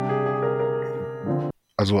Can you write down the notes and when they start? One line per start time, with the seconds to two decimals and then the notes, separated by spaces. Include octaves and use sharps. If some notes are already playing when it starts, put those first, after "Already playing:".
Already playing: C3 G3 D4 G4
0.09 G#4
0.26 G#4
0.43 A#4
0.60 A#4
1.26 D3 F3 C4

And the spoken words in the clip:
also